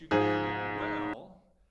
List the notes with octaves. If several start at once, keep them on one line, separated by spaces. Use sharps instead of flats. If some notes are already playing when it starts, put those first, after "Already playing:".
G#2 F3 G#4